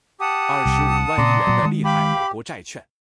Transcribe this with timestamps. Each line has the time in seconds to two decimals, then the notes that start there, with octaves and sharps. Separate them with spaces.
0.20 G4 F#5 A5 D#6
0.66 C2
1.18 A#2 C#3 D5 A#5 C6
1.47 A#2 F#3
1.63 D#3 G#3
1.84 G4 F5 G5 B5